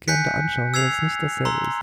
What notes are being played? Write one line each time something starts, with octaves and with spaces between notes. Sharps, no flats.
G#5 F#6 G6 B6 C#7
E6 G#6 C7 F7
A#5 C6 E6